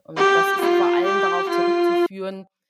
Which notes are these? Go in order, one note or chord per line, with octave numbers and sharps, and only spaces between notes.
G4
F4
G4
F4